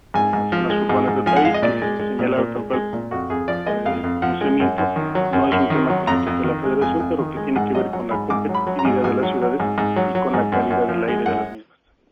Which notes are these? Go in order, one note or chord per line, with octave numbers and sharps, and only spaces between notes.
G#2 G#5
G#2
F3
G#3
G#2
G#2
F3 G#5
F#5
G#3 F5
D#5
A#2 D5
G#3
G#3
A#2
A#2 A#4
G#3
G#3
A#2
F2 F#4
F2 G#4
F3 D5
G#3 D#5
F2 F5
F2
F3 F#5
G#3
F#2
F#2
D#3
F#3
F#2
F#2
D#3
F#3
F2 A#5
F2
D#3
G#3
F2 G#5
F2
D#3
G#3
G#2 F#5
F#3 D#5
F#3 F#5
G#2 B5
G#2 D6
F#3
B5
F#3
A#5
G#2
G#2 G#5
F#3
F#3
G#2
G#2
F#3
F#3
G#2
F#2
F#2
F3
G#3
F#2 F#5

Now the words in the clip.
en las zonas urbanas del país, que señalado tal cual por el pronunciamiento, no es un tema que le toque a la federación, pero que tiene que ver con la competitividad de las ciudades y con la calidad del aire de las mismas.